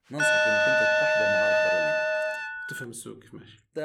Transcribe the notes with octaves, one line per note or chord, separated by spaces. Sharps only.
D#5 A5 F#6